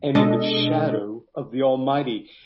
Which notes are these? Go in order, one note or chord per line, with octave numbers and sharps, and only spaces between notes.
B2 G#3 D4 A4 D#5